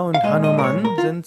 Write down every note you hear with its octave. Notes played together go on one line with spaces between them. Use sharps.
F5
A#2 G#3 D#5
D#5
A#4
C#5
A#4
F4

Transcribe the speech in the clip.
und Hanuman sind